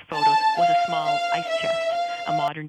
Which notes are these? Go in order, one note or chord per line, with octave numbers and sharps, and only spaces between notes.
A5
F5
F5
E5
F5